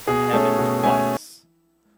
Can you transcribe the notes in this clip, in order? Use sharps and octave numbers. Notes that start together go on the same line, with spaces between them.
B2 G#4
A3 C#4 A4
B2
A3 C#4 G#5